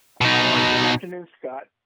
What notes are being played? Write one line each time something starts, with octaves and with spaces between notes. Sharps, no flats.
B2 D#4